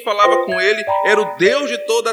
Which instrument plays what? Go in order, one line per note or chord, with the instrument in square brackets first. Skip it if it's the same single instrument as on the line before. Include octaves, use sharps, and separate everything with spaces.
[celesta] F4 B4 C5 G5 C6 A#6
E5 G#6
D5 G5 A#5 B5
D5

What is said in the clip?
falava com ele era o Deus de toda